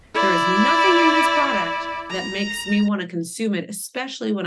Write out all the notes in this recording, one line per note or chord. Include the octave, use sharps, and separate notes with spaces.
E4 D5
A#5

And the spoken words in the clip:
There is nothing in this product that makes me want to consume it, especially when